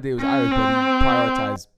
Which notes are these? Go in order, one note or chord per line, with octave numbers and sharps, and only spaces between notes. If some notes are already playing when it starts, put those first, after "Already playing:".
C#4
C4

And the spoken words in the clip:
date with Iris, but he prioritized